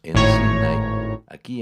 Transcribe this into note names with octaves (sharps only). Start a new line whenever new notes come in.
G#1 A2 C#5 A#5